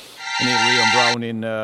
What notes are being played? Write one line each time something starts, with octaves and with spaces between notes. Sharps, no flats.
G5 A5 A#5 F6 B6 C7